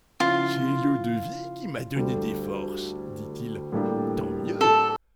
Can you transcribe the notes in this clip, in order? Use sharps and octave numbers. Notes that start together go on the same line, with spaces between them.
C#3 F3 C#4 E4 F4
D2 D3 G3
A2 G3 A#3 D4 G4
A4